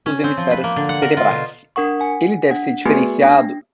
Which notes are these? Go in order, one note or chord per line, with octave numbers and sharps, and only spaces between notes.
C#4
C4
F3
B4
A#3
D3
F#5
A#4
F4
B2
D4 A#4 F#5 C#6
F#5 G#5
D4 F#5
A3 B3 F#4 G#4 B4 G#5
D4 G5 A#6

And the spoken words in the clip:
os hemisférios cerebrais. Ele deve ser diferenciado